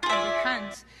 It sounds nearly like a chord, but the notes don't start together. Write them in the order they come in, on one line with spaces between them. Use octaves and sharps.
F4 G#4 E5 D5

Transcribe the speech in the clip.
and the hands